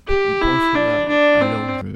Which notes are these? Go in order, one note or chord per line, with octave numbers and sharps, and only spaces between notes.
G4
E4
D4
D4
C4